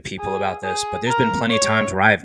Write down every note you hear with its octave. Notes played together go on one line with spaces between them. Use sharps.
G#4
G#4
A#4
C#5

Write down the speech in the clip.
people about this, but there's been plenty of times where I have